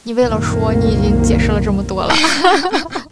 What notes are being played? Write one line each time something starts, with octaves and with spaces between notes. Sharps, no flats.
C2 F#2 A#2 D#3 A#3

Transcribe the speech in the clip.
你为了说，你已经解释了这么多了。